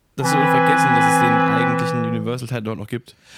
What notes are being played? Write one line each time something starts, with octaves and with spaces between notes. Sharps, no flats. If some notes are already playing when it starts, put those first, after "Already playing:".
E3 C4 B4 G#5